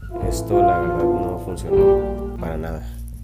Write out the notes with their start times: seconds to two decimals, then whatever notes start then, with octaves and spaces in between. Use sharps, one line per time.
0.11 F2 E3 A3 E4 F4
0.51 F4
0.90 E2 D3 F3
1.68 D2 D3 G3 G4